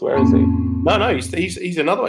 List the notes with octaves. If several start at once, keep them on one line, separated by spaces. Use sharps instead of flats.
F2 A2 A#3 C4 C#4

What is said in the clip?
Where is he? No, no, he's he's, he's another.